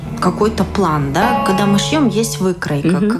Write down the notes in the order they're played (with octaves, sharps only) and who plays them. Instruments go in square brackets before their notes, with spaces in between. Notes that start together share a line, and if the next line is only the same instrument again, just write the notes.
[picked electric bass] D#3 A#3
D#2 F#3
C2
[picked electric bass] F#2 G3 A3 [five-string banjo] C#4
[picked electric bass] D3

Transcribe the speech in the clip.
какой-то план, да? Когда мы шьем, есть выкройка, угу.